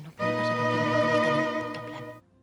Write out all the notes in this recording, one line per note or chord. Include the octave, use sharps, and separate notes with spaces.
A#2 D#4 B4 D#5